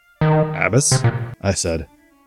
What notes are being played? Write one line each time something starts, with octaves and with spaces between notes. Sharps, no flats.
D#3
C3
A#2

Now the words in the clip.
Abbess? I said.